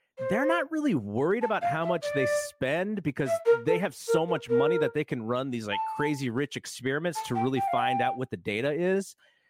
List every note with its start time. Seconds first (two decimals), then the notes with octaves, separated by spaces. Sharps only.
0.18 C5
1.41 A5
1.61 F5
1.82 E5
2.02 D5
3.26 E5
3.46 A#4
3.67 A4
4.08 A#4
4.28 A#4
4.49 A#4
5.72 A5
7.15 A5
7.35 G5
7.57 G5
7.68 F5
7.79 G5